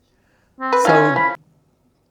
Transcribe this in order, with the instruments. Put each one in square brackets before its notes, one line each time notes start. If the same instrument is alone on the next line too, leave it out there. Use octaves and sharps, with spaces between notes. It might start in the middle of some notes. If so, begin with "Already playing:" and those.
[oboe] C4
[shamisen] B4
[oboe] C#4 [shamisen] E4 F4 G#4
[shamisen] F3 [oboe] B5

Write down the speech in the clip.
So